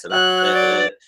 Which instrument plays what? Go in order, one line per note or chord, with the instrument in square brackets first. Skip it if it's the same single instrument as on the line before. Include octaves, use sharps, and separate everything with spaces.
[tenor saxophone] F#3 [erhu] F#6
[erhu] D5